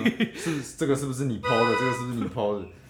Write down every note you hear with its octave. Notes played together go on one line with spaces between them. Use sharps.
B4 B5 D#6